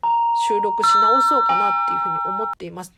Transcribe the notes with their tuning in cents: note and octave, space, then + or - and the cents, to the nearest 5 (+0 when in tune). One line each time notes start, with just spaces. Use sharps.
A#5 +0
E6 +35
G#5 -45